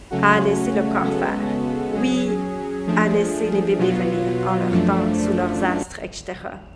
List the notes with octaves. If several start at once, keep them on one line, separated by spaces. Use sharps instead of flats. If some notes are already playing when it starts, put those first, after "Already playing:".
C#3 F#3 A3 C#4 F#4
C#3 G#3 B3 F#4 A4
F#3 C#4 G#4
F3 A3 D4 G#4
B2 F#3 B3 F4
F#2 F3 A3 D4